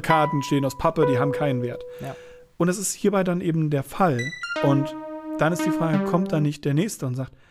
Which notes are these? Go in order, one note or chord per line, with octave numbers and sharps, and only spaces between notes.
B5
B4
B6
F6
D#4
D#4
G3